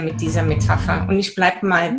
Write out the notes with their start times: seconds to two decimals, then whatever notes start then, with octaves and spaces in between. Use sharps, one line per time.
0.10 A2
0.26 G#2 D#3
0.48 E1 G#2
0.74 F#2